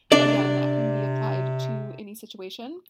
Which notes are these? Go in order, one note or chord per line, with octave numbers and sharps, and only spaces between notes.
C3 D4 D5